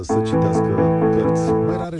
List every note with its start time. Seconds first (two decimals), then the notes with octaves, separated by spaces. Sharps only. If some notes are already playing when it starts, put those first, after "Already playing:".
0.09 A2
0.33 E3
0.55 A2
0.78 E3
1.02 A2
1.25 E3
1.48 A2